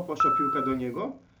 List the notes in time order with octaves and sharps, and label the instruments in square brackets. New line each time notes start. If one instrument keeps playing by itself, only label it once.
[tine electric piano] E6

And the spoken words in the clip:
Poszła piłka do niego